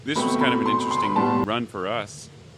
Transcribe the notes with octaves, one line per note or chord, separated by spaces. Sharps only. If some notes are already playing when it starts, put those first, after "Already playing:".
B2 A3 C4 B5
B5
C6
C6
B5
A2 G3 B3 A5